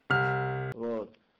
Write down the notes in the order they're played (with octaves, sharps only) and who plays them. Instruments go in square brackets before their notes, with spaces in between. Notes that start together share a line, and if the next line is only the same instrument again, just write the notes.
[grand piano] C2 F6